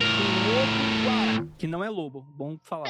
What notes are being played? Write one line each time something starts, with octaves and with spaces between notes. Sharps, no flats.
A2 A#4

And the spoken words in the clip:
um lobo guará. Que não é lobo, bom falar.